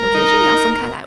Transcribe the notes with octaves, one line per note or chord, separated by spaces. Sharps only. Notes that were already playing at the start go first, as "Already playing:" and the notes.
Already playing: A#4
D#4